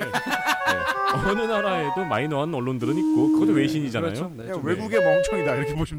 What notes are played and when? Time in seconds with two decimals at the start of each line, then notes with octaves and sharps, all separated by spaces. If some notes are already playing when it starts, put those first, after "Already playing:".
0.01 B4
0.13 A5
0.32 F#5
0.60 C#5
0.79 C5
0.94 G4
1.22 B4
1.35 G#5
1.54 C#5
1.69 B3
1.83 A#5
1.97 F#5
2.81 D#4
4.93 C#5
5.27 A4